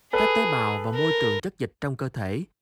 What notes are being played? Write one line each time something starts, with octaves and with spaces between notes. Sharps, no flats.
G#4 A4 B4
A#4